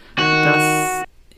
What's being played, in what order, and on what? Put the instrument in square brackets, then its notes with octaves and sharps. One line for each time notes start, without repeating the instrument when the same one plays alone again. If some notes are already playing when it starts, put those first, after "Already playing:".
[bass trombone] D#3 [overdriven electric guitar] F#4